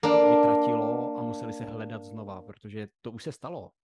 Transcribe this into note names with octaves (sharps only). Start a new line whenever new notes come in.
A#3 D4